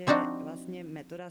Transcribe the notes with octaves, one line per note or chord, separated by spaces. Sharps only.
F3 C4 D4 D#4 F#4